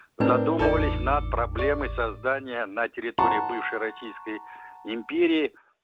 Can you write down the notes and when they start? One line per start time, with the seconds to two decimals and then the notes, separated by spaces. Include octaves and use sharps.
0.20 A2 C4 D4 D#4 A#4 B4
0.59 G#1 E2 D4 D#4 F4 A4 D5 D6
1.59 G4 D5
3.19 F#5 A5 A#5 C6 C#6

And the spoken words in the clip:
задумывались над проблемой создания на территории бывшей Российской империи–